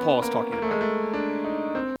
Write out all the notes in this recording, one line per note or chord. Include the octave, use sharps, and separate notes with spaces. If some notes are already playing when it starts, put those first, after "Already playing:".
Already playing: B3 C#4
A#3
A#3
A3
G#3
A3
D4
D#4
C4